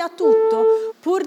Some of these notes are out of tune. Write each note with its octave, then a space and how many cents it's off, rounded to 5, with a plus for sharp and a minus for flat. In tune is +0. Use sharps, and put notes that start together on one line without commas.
A4 +15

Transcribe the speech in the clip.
a tutto pur